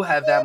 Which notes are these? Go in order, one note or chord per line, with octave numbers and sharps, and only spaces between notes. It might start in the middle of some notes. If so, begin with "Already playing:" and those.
D#5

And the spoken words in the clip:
have that